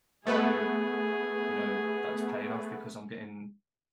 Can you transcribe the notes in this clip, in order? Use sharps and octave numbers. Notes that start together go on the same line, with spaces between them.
A3 B3 G#4 B4